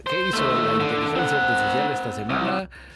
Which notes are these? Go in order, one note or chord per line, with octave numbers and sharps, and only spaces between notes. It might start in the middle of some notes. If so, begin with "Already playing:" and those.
C5
D#2 A3
D3
C4 F#5
C2